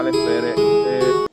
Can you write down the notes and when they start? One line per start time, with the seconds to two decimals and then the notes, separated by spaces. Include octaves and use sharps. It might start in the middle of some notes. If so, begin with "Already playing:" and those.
Already playing: E4
0.13 G#4
0.57 G#3
1.01 F#4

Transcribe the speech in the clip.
Alex Pérez eh,